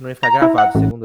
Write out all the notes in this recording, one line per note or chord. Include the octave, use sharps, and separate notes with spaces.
A#5
E4
F#5
A1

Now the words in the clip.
não ia ficar gravado, segundo